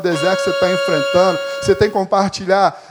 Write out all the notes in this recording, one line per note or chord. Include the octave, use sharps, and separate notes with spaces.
C#5 F6